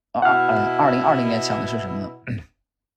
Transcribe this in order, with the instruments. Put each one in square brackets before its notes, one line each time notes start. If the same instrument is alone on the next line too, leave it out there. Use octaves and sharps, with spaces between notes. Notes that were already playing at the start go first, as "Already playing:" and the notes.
[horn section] B2 E4 [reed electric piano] F#5 F6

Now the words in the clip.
二二呃，二零二零年抢的是什么呢？